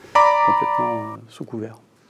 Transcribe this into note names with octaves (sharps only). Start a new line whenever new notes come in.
D5 A#5 B5 D6